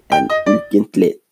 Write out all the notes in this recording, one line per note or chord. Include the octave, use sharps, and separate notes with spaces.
G5
D#5
D5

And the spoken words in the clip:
en ukentlig